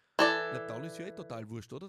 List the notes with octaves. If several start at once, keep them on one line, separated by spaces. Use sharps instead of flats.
E3 A4 D5